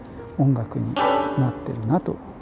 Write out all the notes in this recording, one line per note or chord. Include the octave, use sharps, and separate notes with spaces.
C#4 D4 G4 A4 B4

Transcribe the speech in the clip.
音楽になってるなと